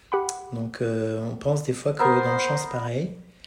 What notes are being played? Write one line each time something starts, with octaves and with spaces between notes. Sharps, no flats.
G4 F#5 B5
B3 A#4 C5 E6